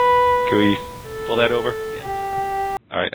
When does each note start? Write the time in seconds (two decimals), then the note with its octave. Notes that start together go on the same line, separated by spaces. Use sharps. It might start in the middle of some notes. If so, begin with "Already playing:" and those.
Already playing: B4
1.07 A4
2.03 G4